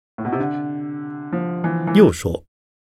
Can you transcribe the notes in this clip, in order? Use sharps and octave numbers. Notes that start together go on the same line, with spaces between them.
A2
B2
C3
D3
F3
E3
E3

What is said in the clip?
又说